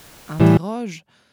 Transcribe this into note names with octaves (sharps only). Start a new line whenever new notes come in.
A2 E3 G3